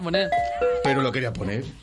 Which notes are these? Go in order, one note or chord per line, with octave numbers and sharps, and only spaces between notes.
D5
F5
B4
G#5
E6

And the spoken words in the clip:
poner. pero lo quería poner.